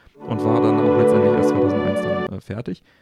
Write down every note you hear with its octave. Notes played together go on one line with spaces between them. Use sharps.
D3 A3 D4 F#4 B4
F#3 A3 F#4 D5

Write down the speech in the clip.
und war dann auch letztendlich erst 2001 dann äh, fertig,